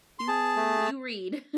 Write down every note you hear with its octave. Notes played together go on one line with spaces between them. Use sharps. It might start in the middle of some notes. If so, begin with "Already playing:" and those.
C6
G#4 A5
A3